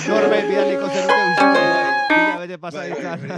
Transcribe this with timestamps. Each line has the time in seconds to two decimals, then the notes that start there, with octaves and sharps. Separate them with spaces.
0.08 D3 F#3 G#4
0.52 C#4
1.09 B4 G#5 C6
1.37 G3 C#4
1.54 C#4 F4 C5 C#5 D#5
2.10 D4 D#4 B5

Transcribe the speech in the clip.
Norbait bidaliko zenuke, Uxune, bai. bila bete pasa bai, bai,